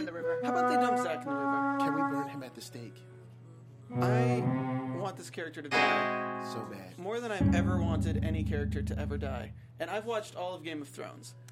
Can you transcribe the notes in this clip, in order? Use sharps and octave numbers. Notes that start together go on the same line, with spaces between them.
B4
B3
C#4
B2
C3
G#3 C4 E4 F#4 G#4 D#5
D#2 G#2 G3 C#4